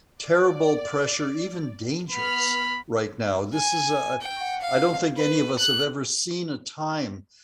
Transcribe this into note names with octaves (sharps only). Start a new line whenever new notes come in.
D5
B3 B5 F6
G#5
G5
F5
B4
F#6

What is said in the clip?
terrible pressure, even dangers right now. This is a, I don't think any of us have ever seen a time